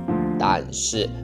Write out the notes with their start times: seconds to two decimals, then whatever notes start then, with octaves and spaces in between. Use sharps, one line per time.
0.08 D2 D3 F3